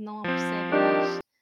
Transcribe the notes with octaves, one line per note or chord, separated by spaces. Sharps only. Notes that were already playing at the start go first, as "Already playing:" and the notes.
F3 C4
D#3 D4 G4